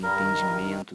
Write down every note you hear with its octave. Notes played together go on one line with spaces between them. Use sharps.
G2 A#4
D#3
G2
D#3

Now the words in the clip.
entendimento